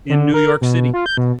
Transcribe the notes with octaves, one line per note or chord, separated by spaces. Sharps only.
D3
A#4
B2
F4
G6
B2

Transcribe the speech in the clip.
in new york city